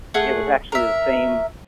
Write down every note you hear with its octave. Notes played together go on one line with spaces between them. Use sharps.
A3 G#4 F#5
A#4 E5